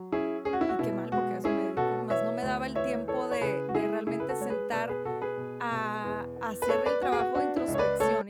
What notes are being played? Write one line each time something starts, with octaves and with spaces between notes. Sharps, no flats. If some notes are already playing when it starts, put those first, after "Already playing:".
Already playing: F#3
C#4 E4 G#4
C#4 G#4
F#4
E4
F#4
B2 E4
G#3 F#4
C#4 E4 G#4
B2 F#4 A4
E3 C#5 E5
D2
E3 C#5 E5
E3 A4 C#5
C#5
C#3 G#4 B4
F#4
G#3 E4 G#4
C#3 E4 G#4
B4
F#4 A4
G#3 C#5
G#4 B4
B2 B4 D5
G#4 B4
B2 F#4 A4
G#4 B4
B2
B2
E2
B3
B4
B3 A4 C#5
B4 D5
B3 F#4
G#4
F#4
D4 F#4
E4
C#2
C#5
B4 D5
A3 A4 C#5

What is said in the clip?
y qué mal porque a eso me dedico, más no me daba el tiempo de, realmente sentar a, hacer el trabajo de introspección.